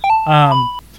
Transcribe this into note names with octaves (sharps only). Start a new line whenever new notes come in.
G5
A5
B5